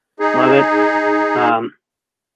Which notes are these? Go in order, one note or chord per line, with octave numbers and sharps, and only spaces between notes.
D#4 G#4